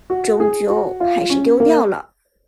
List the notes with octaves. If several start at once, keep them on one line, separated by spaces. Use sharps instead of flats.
F#4
G#4
F#4
F4
C#4
A#3